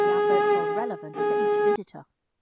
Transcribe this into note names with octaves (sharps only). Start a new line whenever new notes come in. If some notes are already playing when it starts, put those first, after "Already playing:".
Already playing: G#4
G#4